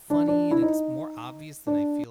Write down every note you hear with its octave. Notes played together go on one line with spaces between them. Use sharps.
D4
D4
E4
D#4
D4